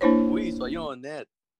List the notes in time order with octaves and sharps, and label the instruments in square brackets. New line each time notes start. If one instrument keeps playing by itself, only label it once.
[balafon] A#3 D4 E4 C5 C#5